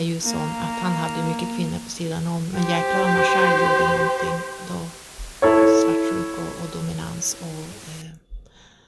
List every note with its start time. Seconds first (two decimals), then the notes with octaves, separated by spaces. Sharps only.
0.24 A#3
2.58 G4 C5
5.42 E4 A4 C#5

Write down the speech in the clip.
ju sån att han hade mycket kvinnor på sidan om men jäklar om han själv gjorde någonting då svartsjuk och, och dominans och eh,